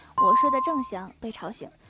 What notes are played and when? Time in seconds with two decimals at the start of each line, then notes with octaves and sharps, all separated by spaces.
0.18 C6